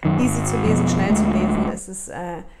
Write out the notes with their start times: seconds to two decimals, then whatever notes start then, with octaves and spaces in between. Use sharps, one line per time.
0.05 F#2 D#3
0.23 G#1
0.66 F2 B2
1.10 D2 D3 G#3 A3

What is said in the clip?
Easy zu lesen, schnell zu lesen. Es ist äh,